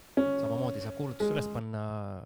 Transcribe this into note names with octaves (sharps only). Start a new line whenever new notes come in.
C#4
G#3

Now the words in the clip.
samamoodi saab kuulutust üles panna.